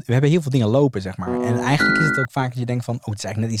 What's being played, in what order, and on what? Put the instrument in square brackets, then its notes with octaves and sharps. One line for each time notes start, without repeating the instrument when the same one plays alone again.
[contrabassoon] B2
[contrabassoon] G#1 [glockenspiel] F6 F#6 B6